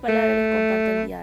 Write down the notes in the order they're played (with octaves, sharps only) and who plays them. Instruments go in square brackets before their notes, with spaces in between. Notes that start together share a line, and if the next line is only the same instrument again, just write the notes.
[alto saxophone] A3